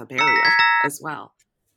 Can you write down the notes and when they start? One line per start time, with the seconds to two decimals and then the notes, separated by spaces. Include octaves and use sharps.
0.18 A#5 E6 C#7
0.27 B6
0.36 A#6
0.45 G#6 B6
0.59 A#5 E6 A#6